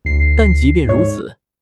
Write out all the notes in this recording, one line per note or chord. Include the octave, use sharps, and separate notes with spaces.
D2 C7
G#2 C#5